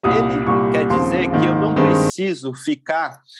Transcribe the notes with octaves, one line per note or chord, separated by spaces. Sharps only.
C2 A#2 G3 D#6
C2 A#2 G3 C#6
D#2 C#3 F3 C4 C6
G#2 D#3 A#3
G2 D#3 G#3 C4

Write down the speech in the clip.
Ele quer dizer que eu não preciso ficar